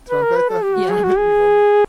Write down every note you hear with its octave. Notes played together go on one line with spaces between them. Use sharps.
B4
A#4
B4
A4
G4
F#4
G#4
F#4
G#4